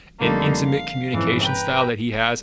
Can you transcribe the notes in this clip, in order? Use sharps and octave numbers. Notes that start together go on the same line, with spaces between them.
F2 D3 G3 A3 A#3 D#4
F5
F2 G#2 C#3 E3
B4 G5 A#5